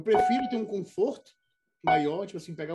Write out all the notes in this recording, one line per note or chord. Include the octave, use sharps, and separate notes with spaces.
F#5
F#5